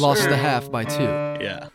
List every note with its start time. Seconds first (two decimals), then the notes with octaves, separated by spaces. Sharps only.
0.19 C#3
0.84 D3